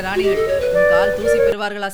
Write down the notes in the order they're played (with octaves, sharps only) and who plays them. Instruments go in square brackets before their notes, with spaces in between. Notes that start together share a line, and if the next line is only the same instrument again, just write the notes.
[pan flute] F#4
[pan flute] G4 [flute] D#5
[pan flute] A4
C#5
B4
[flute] D5
[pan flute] B4
[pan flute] A#4 [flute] D5
[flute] C#5